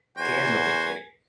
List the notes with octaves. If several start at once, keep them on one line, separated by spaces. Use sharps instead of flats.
E2 F#4 C5 G#5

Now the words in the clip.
qué es lo que quieren.